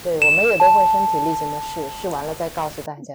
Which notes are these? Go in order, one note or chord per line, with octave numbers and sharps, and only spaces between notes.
E7
A5